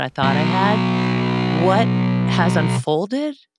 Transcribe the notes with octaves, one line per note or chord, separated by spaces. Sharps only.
B2 F#3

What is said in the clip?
I thought I had, what has unfolded